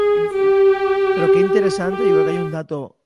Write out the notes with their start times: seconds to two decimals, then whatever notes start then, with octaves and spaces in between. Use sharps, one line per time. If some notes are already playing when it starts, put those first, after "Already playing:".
Already playing: G#4
0.34 G4
1.91 G4